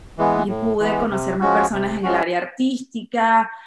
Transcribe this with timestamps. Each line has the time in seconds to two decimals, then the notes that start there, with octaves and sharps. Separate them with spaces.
0.18 E3 G#3 B3
0.48 A2
0.79 E3 G#3 B3
1.10 C3
1.41 F3 G#3 C#4 F#4
1.73 C3
2.03 F3 G#3 C#4 F#4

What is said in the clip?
y pude conocer más personas en el área artística,